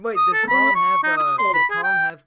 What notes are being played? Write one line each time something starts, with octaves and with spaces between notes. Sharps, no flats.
D#6
A4
B5
C#6
D#4
D#6
C6
B5
G#4
G5